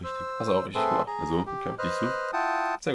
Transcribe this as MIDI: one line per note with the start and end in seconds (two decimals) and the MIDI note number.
0.04 0.66 72
0.04 0.66 88
0.75 1.02 57
0.75 1.02 60
0.75 1.02 68
0.75 1.02 69
0.75 1.02 71
0.75 1.02 84
1.07 1.43 68
1.07 1.43 82
1.46 1.75 67
1.79 2.31 71
1.79 2.31 72
1.79 2.31 75
1.79 2.31 89
1.79 2.31 90
2.33 2.75 64
2.33 2.75 65
2.33 2.75 78
2.33 2.75 79
2.33 2.75 81
2.33 2.75 87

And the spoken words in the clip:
richtig. Hast du auch richtig gemacht. Also, okay. dich so? Sehr